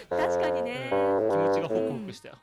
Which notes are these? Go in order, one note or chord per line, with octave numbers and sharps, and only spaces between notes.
F2
G2
A2
G2
A2